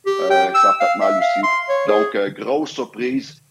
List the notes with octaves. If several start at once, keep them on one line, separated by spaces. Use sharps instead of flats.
G4
G5
E6
F5
E5
F5
C6
C#5
G#4